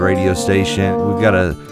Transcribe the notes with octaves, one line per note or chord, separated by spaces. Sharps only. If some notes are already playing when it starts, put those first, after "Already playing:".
Already playing: C4
A#3
A#3